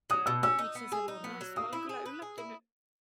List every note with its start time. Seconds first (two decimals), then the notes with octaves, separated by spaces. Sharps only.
0.10 F#3 D#6
0.26 B2 E6
0.43 C#4 E6
0.59 D#4
0.75 B3
0.92 G#4
1.08 D#4
1.24 B3
1.41 F#3
1.56 A#3 D#6
1.73 E4
1.89 G#4
2.06 B4
2.22 G#4
2.38 E4